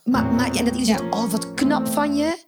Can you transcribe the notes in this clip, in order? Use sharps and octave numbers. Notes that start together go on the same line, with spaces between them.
A1 E2 A#2 F#3 B3 C4
F3 A#3 C#4
E2 A3 C4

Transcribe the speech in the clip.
Maar, maar, en dat iedereen Ja. zegt, oh, wat knap van je.